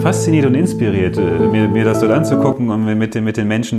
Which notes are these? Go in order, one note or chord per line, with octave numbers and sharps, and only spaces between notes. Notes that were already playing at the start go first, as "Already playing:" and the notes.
Already playing: A2 E3 A3 A4
A4
G4
A3 A4
E4 E5
C#4 C#5